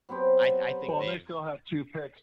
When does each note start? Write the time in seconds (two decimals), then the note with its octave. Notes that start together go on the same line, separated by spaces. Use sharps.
0.09 F#3 B3 C4 G4
0.88 C#5